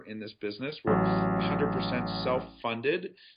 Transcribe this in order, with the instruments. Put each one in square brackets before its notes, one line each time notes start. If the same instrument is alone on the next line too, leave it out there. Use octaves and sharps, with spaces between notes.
[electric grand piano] A1 F#3